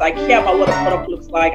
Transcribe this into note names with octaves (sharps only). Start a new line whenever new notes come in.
D4 G4
C#3 G#3 C#5 E5 F#5 A#5